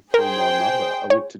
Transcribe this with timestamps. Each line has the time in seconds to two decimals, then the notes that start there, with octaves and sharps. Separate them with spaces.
0.14 G#4 A#4 C5 G5
1.10 C#5